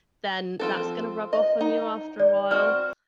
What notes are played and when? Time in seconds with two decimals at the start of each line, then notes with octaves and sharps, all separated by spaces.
0.59 F3 C4 A4
1.33 D#5
1.61 D#4
2.20 D5
2.51 C4 F#4 F6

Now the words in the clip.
then that's going to rub off on you after a while.